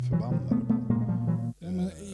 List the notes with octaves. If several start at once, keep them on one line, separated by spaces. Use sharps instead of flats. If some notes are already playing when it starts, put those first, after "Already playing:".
Already playing: B2
E3 F#3
D#3 F3
A3 B3
A3 B3
A#2 G#3 A#3
G#3
F3 G3
E3 F#3